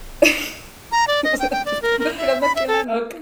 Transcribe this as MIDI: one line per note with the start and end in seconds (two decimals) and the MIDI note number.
0.92 1.05 82
1.08 1.21 74
1.24 1.35 75
1.39 1.47 79
1.52 1.62 79
1.66 1.81 74
1.82 1.98 70
1.99 2.11 70
2.18 2.38 76
2.42 2.52 83
2.56 2.64 76
2.68 2.80 69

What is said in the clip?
o sea, te están respirando aquí en la nuca.